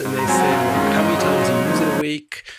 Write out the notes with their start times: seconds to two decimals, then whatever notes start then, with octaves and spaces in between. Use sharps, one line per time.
0.05 G#2
0.19 A#5
0.28 F#3 C4 F4 G#5
0.41 F#5
0.51 F#2 F5
0.74 D#3 G#3 C#4 F4
0.96 G#2 D#5
1.19 F#3 C#4 F4
1.42 G#2 C#5
1.66 F3 A#3 D#4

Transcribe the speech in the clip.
And they said, look, how many times do you use it a week?